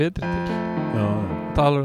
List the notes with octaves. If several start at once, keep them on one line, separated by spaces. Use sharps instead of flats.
F2
A3
D#3
F2
A3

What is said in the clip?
vetri til. Já, já, hann talar